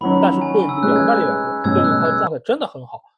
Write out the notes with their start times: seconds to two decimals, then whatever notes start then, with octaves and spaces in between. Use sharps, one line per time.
0.01 D#3 F#3 C#4 B5
0.22 A#5
0.41 G#5
0.56 G#5
0.69 E6
0.83 G#3 C#4 G#4 B4 F#6
0.96 G#6
1.08 F#6
1.64 B2 G#3 C#4 E6 G#6
1.84 F#6
2.05 E6 G#6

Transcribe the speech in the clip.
但是对于梁拜利来说，最近他的状态真的很好，